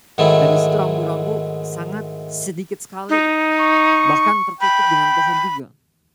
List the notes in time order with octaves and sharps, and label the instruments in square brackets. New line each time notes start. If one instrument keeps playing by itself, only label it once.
[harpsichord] G#2 D#3 F#3 G#3 A3 E4
[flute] D#4
[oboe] C#6
[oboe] G5 [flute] B5